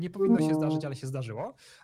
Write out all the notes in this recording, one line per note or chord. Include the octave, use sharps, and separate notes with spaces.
G4
A#3
D#3